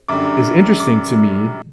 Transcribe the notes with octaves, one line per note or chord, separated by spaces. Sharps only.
F#2 D3 G3 D6
D6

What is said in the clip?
is interesting to me